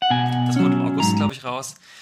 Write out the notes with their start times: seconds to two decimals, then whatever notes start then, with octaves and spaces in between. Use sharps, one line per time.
0.02 F#5
0.10 B2 G#5
0.56 F#3 C#4
1.00 G#2 A#5